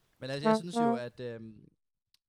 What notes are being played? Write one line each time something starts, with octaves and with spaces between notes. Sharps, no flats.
A3
A#3